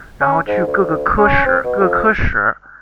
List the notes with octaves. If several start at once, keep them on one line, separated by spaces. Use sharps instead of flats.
C#4
G#2
D2
C#4
C4
B2
F2